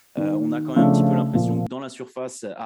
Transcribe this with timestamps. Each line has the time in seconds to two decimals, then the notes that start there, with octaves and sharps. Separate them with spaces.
0.17 D#3
0.76 C#3 F3 A3 D4
1.33 A#2 F3